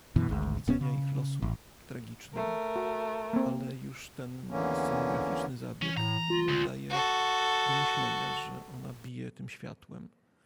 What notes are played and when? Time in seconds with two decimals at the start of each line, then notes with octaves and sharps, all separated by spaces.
0.16 F#2 B2 E3
0.29 G#1 D2 G#2
0.68 D1 B3 C#4
0.81 C#3
1.42 A1
2.35 A3 A#4
2.76 F#4
3.33 A#3 C4
4.50 E2 D3 E3 A#3 C#4
5.82 E3 C#4
5.97 A2 A#5
6.30 F4
6.48 C#2 D3
6.90 F#4 A4